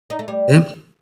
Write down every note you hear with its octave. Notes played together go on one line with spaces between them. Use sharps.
D#4
A3
G3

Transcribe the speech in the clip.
¿Eh?